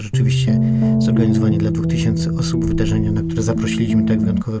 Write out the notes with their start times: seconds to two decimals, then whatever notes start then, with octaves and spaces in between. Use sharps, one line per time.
0.13 C3
0.47 A3
0.82 A3
1.16 E4
1.51 E3
1.84 E3
2.19 E3
2.53 E4
2.87 E3
3.21 E3
3.56 A3
3.90 A3
4.23 F#3